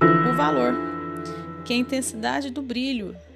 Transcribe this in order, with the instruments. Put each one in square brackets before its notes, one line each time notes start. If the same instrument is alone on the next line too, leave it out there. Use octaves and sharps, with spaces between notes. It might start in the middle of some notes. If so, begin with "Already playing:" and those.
[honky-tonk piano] D3 E3 F3 [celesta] E6 A#6